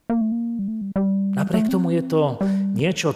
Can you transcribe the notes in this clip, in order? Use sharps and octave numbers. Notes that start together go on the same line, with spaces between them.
A#3
A3
A#3
G3
A3
G3
G3
A3
C4
G3